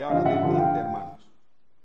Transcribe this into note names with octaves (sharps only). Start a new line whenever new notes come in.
G2 D3 F3 D#5 F5
A1 E5 F#5
G2 D3 F3
F5 G5